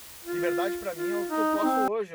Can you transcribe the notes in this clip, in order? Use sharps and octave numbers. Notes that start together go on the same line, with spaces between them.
F4
F4
D#4
D#4
C4